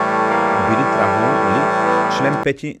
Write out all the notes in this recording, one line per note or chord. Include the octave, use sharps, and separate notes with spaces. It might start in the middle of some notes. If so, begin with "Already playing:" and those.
Already playing: A2 E3 G3 A3
A#3
A3
B3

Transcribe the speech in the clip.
Не би ли трябвало, нали? Член 5